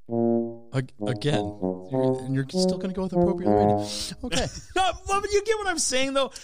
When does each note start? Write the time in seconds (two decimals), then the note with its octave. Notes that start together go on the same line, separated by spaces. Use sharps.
0.10 A#2
1.00 G#2
1.31 G#2
1.61 F#2
1.92 C3
2.54 F#3
3.14 F3
3.45 G#2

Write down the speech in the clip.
Ag- Again, You're, and you're still going to go with appropriately rated. Okay. No, but you get what I'm saying though.